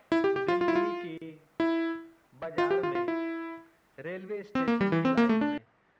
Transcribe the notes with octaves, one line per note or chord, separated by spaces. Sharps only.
E4
G4
G4
F4
F4
E4
F4
E4
F4
G4
F4
F4
E4
C4
A#3
G3
E3
C4
A#3
A3
D4